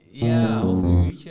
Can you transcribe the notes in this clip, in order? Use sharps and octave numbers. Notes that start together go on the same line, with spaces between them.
A#2
A2
F#2
F2